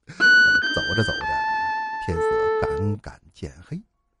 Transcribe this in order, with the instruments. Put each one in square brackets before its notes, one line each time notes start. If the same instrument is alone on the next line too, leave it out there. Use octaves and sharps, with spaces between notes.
[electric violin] F#6
G6
A5
A4